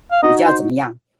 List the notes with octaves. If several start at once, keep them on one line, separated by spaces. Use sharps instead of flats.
F5
D#4 F#4 D#5
C5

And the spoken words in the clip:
比较怎么样，